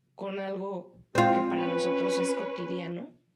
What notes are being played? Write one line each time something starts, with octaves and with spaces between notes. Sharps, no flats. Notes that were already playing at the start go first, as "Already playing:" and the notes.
G#3 C4 F4
C#4 B4